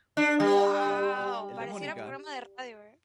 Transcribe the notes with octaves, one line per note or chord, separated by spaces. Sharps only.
D4
G3